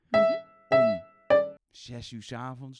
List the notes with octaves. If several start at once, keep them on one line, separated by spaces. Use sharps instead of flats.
E5
E5
D5